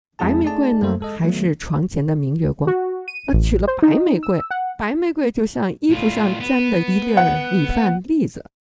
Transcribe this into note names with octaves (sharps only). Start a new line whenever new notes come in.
F2 G#3 C4 E4 G#4 A5
A3 D#4 G#4 D5 D#5 A5
F#2 A3 A#3 A4 C5
G#3 A4 D#5
D#3 F#3 A3 B3
F#4
D#7
A1
C5
D#4
E6
F#5
A2 F4
B3
F#5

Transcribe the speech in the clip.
白玫瑰呢还是床前的明月光。那娶了白玫瑰。白玫瑰就像衣服上沾的一粒儿米饭粒子，